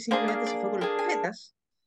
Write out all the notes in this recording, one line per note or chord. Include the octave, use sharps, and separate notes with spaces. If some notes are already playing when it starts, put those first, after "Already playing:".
A#3 D4 G#4 C5
F5
D5
A#3 D4 G#4
G#5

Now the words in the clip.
simplemente se fue con los profetas.